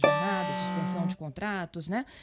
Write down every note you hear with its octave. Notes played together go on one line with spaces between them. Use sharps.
F#3 D5 A5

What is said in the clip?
jornada, suspensão de contratos, né,